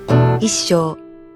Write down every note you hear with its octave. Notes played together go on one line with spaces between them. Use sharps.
E2 B2 A3 D4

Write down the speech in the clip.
一章